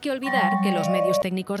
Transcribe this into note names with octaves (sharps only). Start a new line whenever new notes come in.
F#3 G3 C#5 G5 C6 C#6
C#5 D5
D5 D#5 F5 C#6